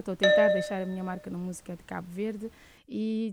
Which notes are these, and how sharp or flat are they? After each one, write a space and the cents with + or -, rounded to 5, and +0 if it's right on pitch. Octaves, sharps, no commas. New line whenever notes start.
D5 +40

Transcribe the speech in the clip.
estou a tentar deixar a minha marca na música de Cabo Verde e